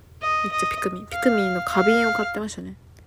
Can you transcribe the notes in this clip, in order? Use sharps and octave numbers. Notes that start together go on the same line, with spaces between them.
D#5
D#5
F5
F5